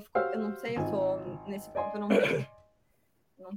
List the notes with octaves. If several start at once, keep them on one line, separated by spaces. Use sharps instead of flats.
F#4 G4 C5 C#5 F5 E6
G#1 F4 G#5
D5 D#5 G#5 C6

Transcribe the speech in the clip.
fico, eu não sei, eu tô nesse ponto, eu não tenho, não